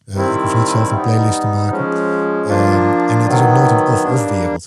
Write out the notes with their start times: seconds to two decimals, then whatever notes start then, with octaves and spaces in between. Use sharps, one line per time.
0.14 C3 D#3 G3 C4 E4
0.92 G3 B3 D#4
1.70 F3 G#3 C#4
2.48 F3 A#3 D4 F4
3.26 D#3 F#3 B3
4.04 G3 A#3 D4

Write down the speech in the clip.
Eh, ik hoef niet zelf een playlist te maken. Ehm, en het is ook nooit een of-of wereld.